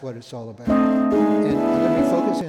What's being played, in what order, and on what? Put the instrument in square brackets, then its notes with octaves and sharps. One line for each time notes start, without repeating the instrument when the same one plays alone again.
[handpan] A3 D4 D#5 [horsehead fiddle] C4
[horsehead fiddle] G#3 D#4 [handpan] G#4
[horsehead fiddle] B3 E4 [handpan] D4
[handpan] C#4